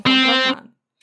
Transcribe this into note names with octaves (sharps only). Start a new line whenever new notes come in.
C4